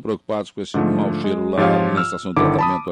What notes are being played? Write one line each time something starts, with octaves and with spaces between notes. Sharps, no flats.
G#2 D3 F3 A3
G#3
G#2 F3 F4 G4 C#5 F5
E6 F6
G1 D3 D#3 E4 D6
A5 B5 D#6